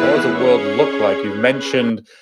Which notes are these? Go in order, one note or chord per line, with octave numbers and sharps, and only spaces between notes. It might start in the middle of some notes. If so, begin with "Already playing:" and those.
Already playing: E3 B3 E4 G#4 B4
C#4 G#4 C#5
C#4 G#4 B4